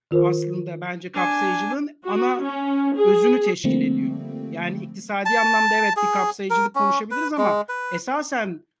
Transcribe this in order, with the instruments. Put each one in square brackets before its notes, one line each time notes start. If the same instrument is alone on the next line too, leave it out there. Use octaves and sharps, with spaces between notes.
[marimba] D#3 F4 A#4 C5
[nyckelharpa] D4 G#5
[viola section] F#4
C#4
G#4
[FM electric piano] D3 F3 G3 A3 A#3 C4
[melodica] A5
G#4
A#4
C#4
B4
G#3
B4